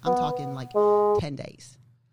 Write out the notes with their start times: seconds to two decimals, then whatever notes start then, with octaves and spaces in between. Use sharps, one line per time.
0.06 B3
0.75 G#3